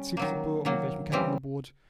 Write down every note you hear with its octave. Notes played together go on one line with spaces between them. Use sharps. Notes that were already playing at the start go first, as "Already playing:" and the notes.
Already playing: G3 C#4
D#3 F#3 A#3
D#3 F#3 A#3
C#3 E3 G3 C4